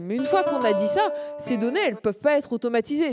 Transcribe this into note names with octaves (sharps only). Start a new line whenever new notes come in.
D4
D4
E4
D4
A3